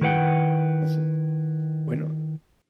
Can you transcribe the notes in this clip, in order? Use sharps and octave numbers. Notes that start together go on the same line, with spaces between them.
D#3 E4 B4 F#5 G5